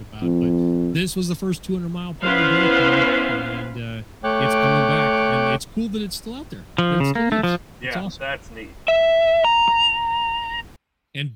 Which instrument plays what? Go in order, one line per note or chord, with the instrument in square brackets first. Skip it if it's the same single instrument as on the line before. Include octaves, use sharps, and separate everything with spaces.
[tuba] F2
[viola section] B3 C#4 E4 B4 C5 F5
[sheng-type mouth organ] A3 C#5 G5 D6 F#6
[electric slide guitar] F3
C#3
A#3
A3
F3
E5
A#5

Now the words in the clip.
about. But this was the first 200 mile per hour door car, and uh, it's coming back. And it's cool that it's still out there, that it still lives. Yeah, awesome. that's neat. And